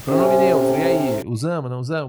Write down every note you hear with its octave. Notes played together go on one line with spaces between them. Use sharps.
A2 C3 C#4